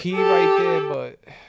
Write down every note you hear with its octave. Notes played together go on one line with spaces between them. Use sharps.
G4 A4